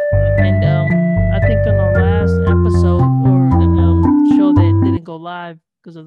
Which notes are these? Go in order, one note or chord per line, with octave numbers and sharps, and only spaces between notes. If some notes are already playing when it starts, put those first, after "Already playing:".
Already playing: D5
G1
G2 E5
D3
F3 E5
G1
G1 D5
G1
F2 A#4
F2
F2 F4
F2
C3 C4
C3
F2 E4
F2
C4 D4
C4
G2 E4
C4